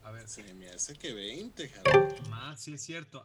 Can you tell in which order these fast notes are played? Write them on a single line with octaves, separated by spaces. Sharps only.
C#5 C5 A5 G4